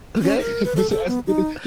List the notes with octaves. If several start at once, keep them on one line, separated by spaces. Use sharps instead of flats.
C#4
A#4
B4
A4
A4
B3
D#4